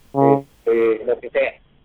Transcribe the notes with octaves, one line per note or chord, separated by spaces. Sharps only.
C#3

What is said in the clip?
este, lo que sea.